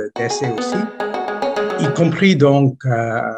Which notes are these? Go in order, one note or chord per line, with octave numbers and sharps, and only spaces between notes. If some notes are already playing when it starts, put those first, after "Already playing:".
F#4
G#4
F#4
B3
G#3
G#3
F#4
G#3
C#4
G#3
F#3
G#3